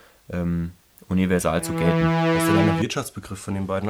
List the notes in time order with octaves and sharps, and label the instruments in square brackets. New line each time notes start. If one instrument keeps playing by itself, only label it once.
[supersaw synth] E3